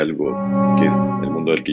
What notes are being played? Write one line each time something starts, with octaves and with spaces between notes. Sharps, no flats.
B2 G3 C#4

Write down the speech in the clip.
algo que es el mundo del que